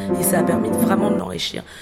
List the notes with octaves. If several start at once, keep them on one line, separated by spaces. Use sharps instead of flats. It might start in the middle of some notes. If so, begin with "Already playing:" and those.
Already playing: G2
F3 C4 F4
G2
F3 C4 F4
A2
F3 B3 D4
A2
F3 B3 D4